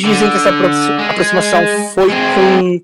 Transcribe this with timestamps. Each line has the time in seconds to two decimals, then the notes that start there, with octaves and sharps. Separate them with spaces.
0.05 D3
0.98 G#3
2.10 G#3 C4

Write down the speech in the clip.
dizem que essa aproximação foi com